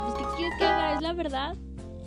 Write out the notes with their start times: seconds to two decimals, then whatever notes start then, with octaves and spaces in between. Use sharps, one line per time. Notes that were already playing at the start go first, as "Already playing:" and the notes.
Already playing: G#4 C#5
0.15 C#6
0.23 D#6
0.33 C#6
0.42 B5
0.51 A#5
0.61 G4 B4 D#5 G#5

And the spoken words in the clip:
Pues, ¿qué quieres que haga? Es la verdad.